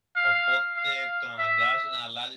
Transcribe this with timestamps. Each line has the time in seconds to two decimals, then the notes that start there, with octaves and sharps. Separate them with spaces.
0.16 F5
0.77 F5
1.39 E5